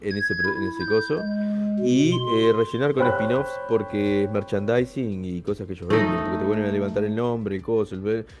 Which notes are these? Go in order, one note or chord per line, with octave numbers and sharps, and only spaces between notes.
G#6
E4
G6
G#3
B2
C6
C5 C#5 G5 B5 F#6
A3 D#4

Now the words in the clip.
en ese, en ese coso. Y eh, rellenar con spin-offs porque es merchandising y cosas que ellos venden. Porque te vuelven a levantar el nombre, el coso, el